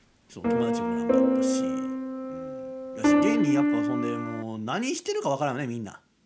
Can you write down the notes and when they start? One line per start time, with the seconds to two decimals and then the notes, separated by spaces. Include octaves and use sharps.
0.44 A#3
1.09 C4
3.04 D4